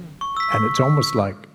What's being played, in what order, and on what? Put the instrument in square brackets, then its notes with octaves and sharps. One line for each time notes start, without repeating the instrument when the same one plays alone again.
[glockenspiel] C#6
E6 B6
C#6